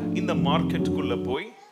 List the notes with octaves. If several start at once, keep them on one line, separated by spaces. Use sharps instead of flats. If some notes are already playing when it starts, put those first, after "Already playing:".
Already playing: G#2 F3 A3 D4
F2 C3 D#3 G3
F#2 D3 F#3